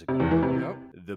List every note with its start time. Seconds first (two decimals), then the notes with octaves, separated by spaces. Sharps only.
0.08 C3
0.20 E2
0.31 E3
0.43 C3